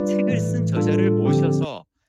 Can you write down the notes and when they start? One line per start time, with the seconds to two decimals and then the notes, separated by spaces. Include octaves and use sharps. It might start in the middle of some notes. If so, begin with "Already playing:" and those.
Already playing: G3 D4 F4 B4 D5
0.28 A2 E3 A3
0.76 A2 G3 D4 F4 A4
1.25 D3 F3 C4 G4